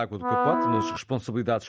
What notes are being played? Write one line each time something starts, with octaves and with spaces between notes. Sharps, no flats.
B3
E4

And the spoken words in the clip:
água do capote nas responsabilidades